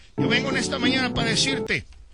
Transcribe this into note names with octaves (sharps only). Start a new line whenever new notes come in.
G2 D#3 F#3 A3 C4 A4
F#2 D3 F#3 A#3
A#2 F#3 B3
E2 C3 D#3 G#3
A#2 F3 G#3 A4